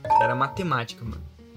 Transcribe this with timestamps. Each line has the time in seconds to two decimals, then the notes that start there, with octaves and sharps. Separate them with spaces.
0.05 D#5
0.10 A5
0.15 A#5
0.21 C#5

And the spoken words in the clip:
Era matemática, mano.